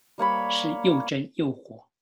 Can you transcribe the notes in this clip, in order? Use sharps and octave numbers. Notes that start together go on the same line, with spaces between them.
G3 A#3 C#5 B5